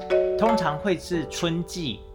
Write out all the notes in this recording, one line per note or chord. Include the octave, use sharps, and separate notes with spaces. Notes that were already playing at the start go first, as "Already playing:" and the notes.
F#4 C#5 D#5
C#5 A5